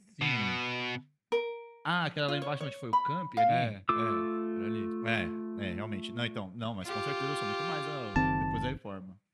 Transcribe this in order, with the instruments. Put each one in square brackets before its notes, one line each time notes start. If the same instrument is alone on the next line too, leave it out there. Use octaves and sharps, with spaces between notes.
[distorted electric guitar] B2
[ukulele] A#4
F4
C#5
C#5
B5
F5
[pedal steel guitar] A3 F4 D6 E6
[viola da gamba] F4 G4
[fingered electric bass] F#1 D#3 C4 [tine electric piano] A5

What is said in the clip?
Sim. Ah, aquela lá embaixo onde foi o camp ali? É, é, era ali. É, é, realmente. Não, então, não, mas com certeza eu sou muito mais ah, depois da reforma.